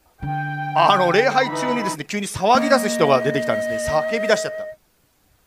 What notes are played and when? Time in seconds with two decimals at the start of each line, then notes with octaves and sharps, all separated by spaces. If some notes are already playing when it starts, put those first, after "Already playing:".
0.22 D3 G5
1.44 E3 D#4 B5
2.55 A#3 D#5